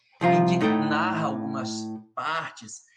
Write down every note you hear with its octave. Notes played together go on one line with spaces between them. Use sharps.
C2 F3 F4 A#5
A2 D#4 A4 F#5 G5